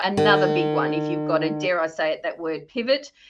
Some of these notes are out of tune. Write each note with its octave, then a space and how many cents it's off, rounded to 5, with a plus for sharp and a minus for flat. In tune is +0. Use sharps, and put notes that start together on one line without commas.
D#3 -45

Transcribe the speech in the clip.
Another big one, if you've got to, dare I say it, that word pivot